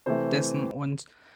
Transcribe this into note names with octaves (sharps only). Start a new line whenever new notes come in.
C3 E3 A3 C5